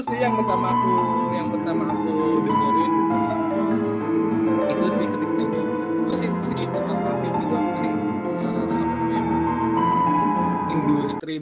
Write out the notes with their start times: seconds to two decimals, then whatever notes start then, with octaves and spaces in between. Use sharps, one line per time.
0.07 B2 A5
0.22 A3
0.27 B5
0.38 A3
0.48 C6
0.53 B2
0.68 B2 B5
0.83 A3
0.98 A3 A5
1.13 B2
1.29 G#2
1.44 G#2
1.59 E3
1.74 G#3
1.89 G#2 A5
2.05 G#2
2.19 E3 C6
2.34 G#3
2.49 A2 B5
2.65 A2
2.80 E3 G#5
2.95 G#3
3.10 A2 F5
3.25 A2 E5
3.40 E3
3.51 D5
3.56 G#3
3.71 A2 G#4
3.85 A2
4.01 E3 A4
4.16 G#3
4.31 A2 A4
4.46 A2 C5
4.58 C5
4.61 E3 D5
4.76 G#3 C5
4.92 G#2 B4
5.08 G#2
5.22 E3 A4
5.37 A3
5.52 G#2 B4
5.68 G#2
5.83 E3
5.98 A3
6.12 F2
6.28 G#3
6.43 C3
6.58 F3
6.74 F2 D5
6.89 G#3
6.94 F5
7.04 C3
7.14 G#5
7.19 F3
7.34 G#2 A5
7.49 G#2
7.55 F5
7.64 F3
7.75 A3 F5
7.95 G#2
8.10 G#2
8.25 F3
8.40 A3
8.56 E2
8.71 E2
8.86 B2
9.01 A3
9.16 E2 A5
9.31 E2
9.47 B2 C6
9.61 A3
9.77 F2 B5
9.91 F2 B5
10.06 D3 G#5
10.21 G#3
10.36 F2
10.52 F2
10.68 D3
10.82 G#3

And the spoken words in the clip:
sih yang pertama aku yang pertama aku dengerin gitu kan itu sih ketika ini. Terus si Afi gitu tadi eh, apa namanya industri